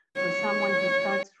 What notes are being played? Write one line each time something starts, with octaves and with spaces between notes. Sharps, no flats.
C#5